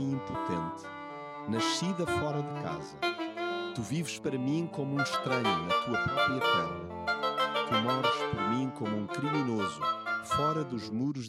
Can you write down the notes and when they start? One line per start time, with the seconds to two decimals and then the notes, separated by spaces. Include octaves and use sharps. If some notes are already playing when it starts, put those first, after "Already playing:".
Already playing: G2
0.11 D4
0.34 G2 E4
0.59 E3
0.83 D4
1.08 D3
1.32 D3
1.56 D3 E4
1.81 D4
2.05 D4 F4
2.28 D3
2.53 D4 E4
2.70 F4
2.78 G3
3.01 A2 F4
3.18 E4
3.27 A2
3.34 F4
3.51 G3
3.75 A2
3.98 A2
4.23 G3
4.48 A2
4.71 G3
4.96 F3 D5 F5
5.12 C5 E5
5.20 F2
5.28 G4 A#4
5.44 A#3 E4 G4
5.69 A#3 A#4 D5
5.92 F3 F5
6.05 E5
6.17 D3 D5 F5
6.41 F3 A#4 D5
6.66 F2
6.90 A3
7.06 D5 F5
7.15 D3
7.22 C5 E5
7.38 A3 C5 E5
7.54 A#4 D5
7.63 D3
7.71 C5 E5
7.87 D3 C5 E5
8.03 A#4 D5
8.11 D3
8.19 A4 C5
8.36 D4 F4 A4
8.60 D3
8.84 F3 E4
9.09 F3 F4
9.24 A4
9.33 A2 G4 A#4
9.58 A2 A#4 D5
9.81 A2 C5 E5
10.06 A2 D5 F5
10.30 A2 C5 E5
10.54 F3
10.79 A2